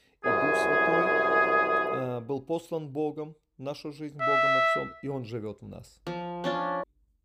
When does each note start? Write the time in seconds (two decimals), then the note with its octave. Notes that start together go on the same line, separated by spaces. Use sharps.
0.24 C2 F#2 E3 G#4
4.22 E5
6.07 F3
6.44 C#4 D4 F4